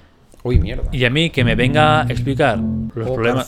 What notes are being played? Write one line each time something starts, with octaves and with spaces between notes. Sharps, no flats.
A2 D#3 E3
B1 A#2 B3 C4
F1 A3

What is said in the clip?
Uy, mierda. Y a mí que me venga a explicar los Oh, problemas.